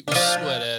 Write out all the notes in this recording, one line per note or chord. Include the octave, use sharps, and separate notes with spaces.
D#3 F3 D4